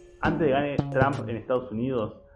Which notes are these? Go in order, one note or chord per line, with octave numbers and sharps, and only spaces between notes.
D1 A#1 G#3 D4
C#3
A2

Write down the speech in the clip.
antes de gane Trump en Estados Unidos,